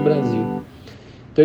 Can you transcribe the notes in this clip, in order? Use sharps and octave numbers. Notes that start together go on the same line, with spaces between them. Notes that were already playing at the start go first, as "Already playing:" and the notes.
Already playing: D3 G3 B3 D4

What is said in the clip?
Brasil. Então